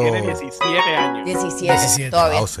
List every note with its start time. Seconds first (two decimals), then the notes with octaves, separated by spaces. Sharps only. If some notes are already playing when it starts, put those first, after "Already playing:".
Already playing: G#5 B5
0.25 F#4 A#4 C#5
0.61 F#4 A#4 C#5 B5 D#6
0.79 A#5 C#6
0.97 C#4 F#4 B4 G#5 B5
1.34 C#4 F#4 B4
1.69 C#4 F#4 B4 F#5 A#5